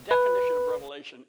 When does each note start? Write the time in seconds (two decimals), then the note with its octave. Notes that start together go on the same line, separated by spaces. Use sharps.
0.11 B4